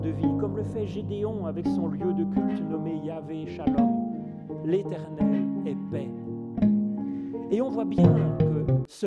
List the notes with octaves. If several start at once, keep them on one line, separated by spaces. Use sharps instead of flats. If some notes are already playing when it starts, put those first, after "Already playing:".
Already playing: G#1 D#3
D#3 C#4
G2
G#1
G3
G3 C#4
G3
G#3 C4
D#3
D#3
F2
C4
G#3 A#3
D#3
D#3
D#3
G#3 C#4
G3
A#2
A#2
A#3
A#2 G#3
C#4
A#3
C#4
F3
A#1 D#3
A#1 D#3
C3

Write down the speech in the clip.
de vie, comme le fait Gédéon avec son lieu de culte nommé Yahvé Shalom. L'Éternel est paix. Et on voit bien que ce